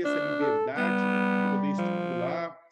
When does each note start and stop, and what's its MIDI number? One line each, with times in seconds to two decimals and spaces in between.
0.05 0.55 62
0.40 0.66 69
0.77 2.15 55
0.77 1.59 59
1.78 2.45 53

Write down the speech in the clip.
essa liberdade de poder estipular,